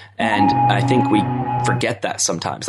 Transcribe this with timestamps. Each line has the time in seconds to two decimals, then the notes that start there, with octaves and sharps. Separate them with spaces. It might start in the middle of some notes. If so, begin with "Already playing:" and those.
0.20 A#3 G#5
0.28 A#5
0.36 C#4 G#5
0.52 B2
0.67 B2
0.82 C#4 G#5
0.97 C#4
1.13 B2
1.28 B2
1.37 G5
1.42 B2 G#5
1.59 B2